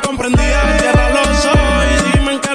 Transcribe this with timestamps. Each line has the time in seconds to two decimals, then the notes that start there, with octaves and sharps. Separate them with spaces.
0.38 D4 D#5 A5 D6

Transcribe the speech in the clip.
comprendía. Cierra los ojos y dime en qué